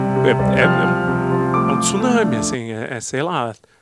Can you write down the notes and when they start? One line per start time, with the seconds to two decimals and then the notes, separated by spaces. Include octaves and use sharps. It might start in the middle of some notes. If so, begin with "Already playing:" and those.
Already playing: C3 G3
0.16 C3
0.39 G3
0.62 F3 F6
0.84 F3
1.08 C3
1.31 F3
1.54 A3 D6
1.77 F3
2.00 A3
2.23 D4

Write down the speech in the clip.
é, é, é, um, é tsunami, assim, é, é sei lá.